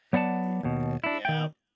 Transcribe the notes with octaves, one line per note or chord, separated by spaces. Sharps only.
F#3 B3 D5 F#5 A5
D#2 B2
D4 E4
D#3 G5